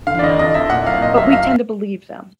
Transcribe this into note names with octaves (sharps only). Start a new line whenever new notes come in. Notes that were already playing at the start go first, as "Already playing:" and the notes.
D3 F5
D5
D3 D#5
F2 D#5
F2 E5
A#2 F#5
F#3 F5
A#2 D#5
F#3 E5
F5